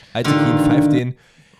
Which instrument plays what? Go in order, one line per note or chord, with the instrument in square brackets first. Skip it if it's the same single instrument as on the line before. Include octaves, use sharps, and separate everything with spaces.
[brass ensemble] A1 D#3 [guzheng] D3 F4